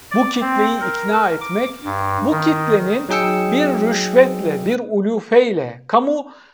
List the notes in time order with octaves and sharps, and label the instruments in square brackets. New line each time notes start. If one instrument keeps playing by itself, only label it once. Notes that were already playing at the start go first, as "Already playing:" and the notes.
[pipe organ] D5
C4
A#4
D6
G2
D#3
[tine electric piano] F#3 D#4 G#4 G5 E6 C#7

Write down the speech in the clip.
bu kitleyi ikna etmek, bu kitlenin bir rüşvetle, bir ulufeyle, kamu